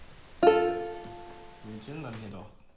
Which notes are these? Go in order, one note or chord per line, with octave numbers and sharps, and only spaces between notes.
F4 A4